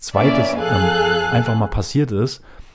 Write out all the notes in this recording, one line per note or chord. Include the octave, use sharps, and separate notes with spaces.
A#2 E3 A#3 C#4 D5 E5
F2 G#4 A4 F5 G#5 F#6